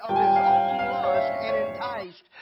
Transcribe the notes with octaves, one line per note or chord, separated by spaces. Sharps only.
A#2 G3 G5
G#5
G5
F5
G5
F5
C#5
E5
C#5